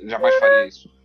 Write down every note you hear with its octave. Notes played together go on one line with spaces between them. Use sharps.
C5
C#5